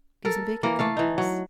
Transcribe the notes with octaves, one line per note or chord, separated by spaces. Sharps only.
A4 A#4
E3 A#3 A#4
A3 A4 F5
E3 D#4
F#3